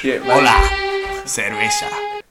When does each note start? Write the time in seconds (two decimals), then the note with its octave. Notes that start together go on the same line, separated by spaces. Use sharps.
0.24 G4
1.50 G#4